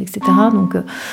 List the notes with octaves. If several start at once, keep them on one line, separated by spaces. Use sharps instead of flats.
C4 C#6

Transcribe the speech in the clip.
etc. Donc euh,